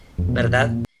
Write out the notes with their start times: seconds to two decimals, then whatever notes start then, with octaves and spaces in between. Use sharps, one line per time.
0.18 F2
0.29 B2
0.39 A#2